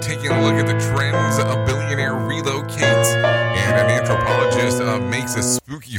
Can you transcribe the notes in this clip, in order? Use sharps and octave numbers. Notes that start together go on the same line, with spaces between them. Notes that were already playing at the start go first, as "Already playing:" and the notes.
Already playing: A2 E3 B4
A2 E3
A2 E3 C5
A2 E3
A#2 C#5
D5
A#2 D#5
C5
B4
B2
B2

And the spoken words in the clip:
taking a look at the trends, a billionaire relocates And an anthropologist uh, makes a spooky